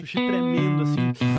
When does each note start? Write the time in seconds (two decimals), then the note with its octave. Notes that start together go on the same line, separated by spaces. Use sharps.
0.17 B3
0.57 D3
0.97 B2
1.21 B2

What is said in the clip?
Sushi tremendo assim.